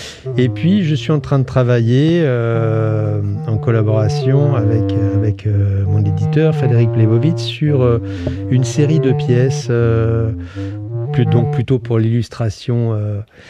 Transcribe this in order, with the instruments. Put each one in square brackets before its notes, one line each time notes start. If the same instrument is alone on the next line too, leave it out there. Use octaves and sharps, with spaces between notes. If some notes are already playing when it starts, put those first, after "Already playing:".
[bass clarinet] C3
A#2
G#2
A#2
C3
D#3
D3
D#3
D3
C3
C3
D3
C3
A#2
G2
G2
D3
D#3
D#3
D#3
D3
A#2
G#2
F2
G2
F2
G2
A#2
A#2
C3
D3
D#3
D#3
D3
A#2
F2
G2
G#2
A#2
D3
D#3
D3
A#2